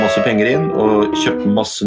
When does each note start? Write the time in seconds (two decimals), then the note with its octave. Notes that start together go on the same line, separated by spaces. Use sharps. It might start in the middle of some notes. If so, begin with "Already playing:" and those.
Already playing: C#5 E5
0.17 D#5
0.36 D#5
0.54 G4
0.72 E4
0.85 D#4
0.99 D#4
1.13 D#4
1.27 B3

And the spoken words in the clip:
masse penger inn og kjøpt masse